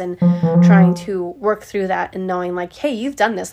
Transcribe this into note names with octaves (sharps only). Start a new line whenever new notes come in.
F3
E3
F3